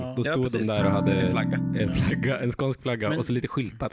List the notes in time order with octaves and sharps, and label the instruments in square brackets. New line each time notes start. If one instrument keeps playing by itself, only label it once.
[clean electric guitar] C2 F2 D4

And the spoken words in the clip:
Ja. Då Ja, stod de precis. där och hade flagga. en, flagga, en skånsk flagga Men- och så lite skyltar.